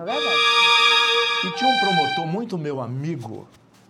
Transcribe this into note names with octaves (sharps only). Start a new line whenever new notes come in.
A#4 D6 D#6 G#6
G5